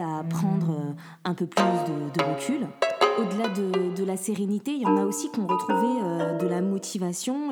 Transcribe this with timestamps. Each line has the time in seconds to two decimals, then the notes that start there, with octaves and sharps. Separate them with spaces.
0.18 E3
1.57 F3 A#3 D#4
2.19 C#3
2.82 C#5 E5
3.01 C4 G#4 C#5
3.44 B4
3.74 G4
4.85 D4 A#4 A5 B5
5.49 A4 A5 B5
5.69 C#4 A#4 C5 A#5
6.19 E4 B4 D5 E5
6.40 A#4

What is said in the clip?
à prendre un peu plus de, recul. Au-delà de, la sérénité, il y en a aussi qui ont retrouvé de la motivation